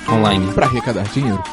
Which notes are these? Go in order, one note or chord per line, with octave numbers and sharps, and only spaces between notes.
D#3 C6
G3 D4
D6